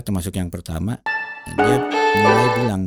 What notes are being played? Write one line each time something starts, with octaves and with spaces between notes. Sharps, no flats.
A5
D4 G#4 F#5
A4
G4 B4 D5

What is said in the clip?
termasuk yang pertama dia mulai bilang